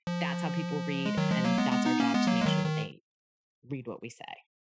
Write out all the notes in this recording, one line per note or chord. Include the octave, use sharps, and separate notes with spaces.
F3
G#3
D#3 F#3
F3 G#3
F#3 A#3
G#3 B3
G#3 B3
B3 D#4
A#3 C#4
G#3 B3
F#3 A#3
G#3
D#3 F#3
D#3